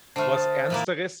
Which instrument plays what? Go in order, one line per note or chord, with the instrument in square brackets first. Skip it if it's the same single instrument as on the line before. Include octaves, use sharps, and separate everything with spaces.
[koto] D3 A3 [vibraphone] C5 [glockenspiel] A5 F6
[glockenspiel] D#6 A6
[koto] A#2 E3 A#3